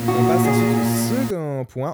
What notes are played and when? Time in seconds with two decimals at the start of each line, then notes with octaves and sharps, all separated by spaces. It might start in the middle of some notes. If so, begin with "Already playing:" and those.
Already playing: A#2
0.08 F#4
0.45 G#4